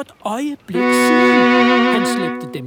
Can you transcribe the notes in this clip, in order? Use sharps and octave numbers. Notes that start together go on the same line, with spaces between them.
B3 F#4